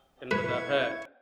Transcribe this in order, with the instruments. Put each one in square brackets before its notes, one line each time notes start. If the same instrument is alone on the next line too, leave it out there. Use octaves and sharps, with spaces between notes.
[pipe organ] E4 C#6 G#6 [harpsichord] B4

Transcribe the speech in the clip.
என்பதாக